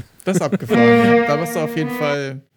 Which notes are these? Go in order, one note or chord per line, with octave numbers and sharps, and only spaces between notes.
A#3
B3